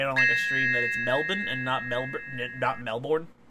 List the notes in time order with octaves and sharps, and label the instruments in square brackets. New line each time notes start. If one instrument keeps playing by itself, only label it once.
[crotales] G#6 A#6 C7 E7